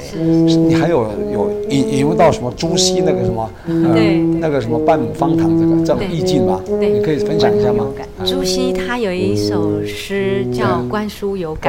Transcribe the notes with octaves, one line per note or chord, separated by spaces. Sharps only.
E3
G#3
A3
F#3
E3
D#3
E3
F#3
G#3
G#3
F#3
G#2
B2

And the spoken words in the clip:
是是。你还有有引引用到什么朱熹那个什么？对。那个什么半亩方塘这个这种意境吗？对。你可以分享一下吗？朱熹他有一首诗叫《观书有感》。